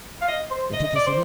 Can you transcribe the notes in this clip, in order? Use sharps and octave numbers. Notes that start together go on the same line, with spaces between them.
F5
D#5
C5
D#5
D#5
D5
C5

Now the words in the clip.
Jadi di sini